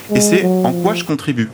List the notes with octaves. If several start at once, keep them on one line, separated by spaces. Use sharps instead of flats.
G#3
F#3
F3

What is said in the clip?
Et c'est en quoi je contribue.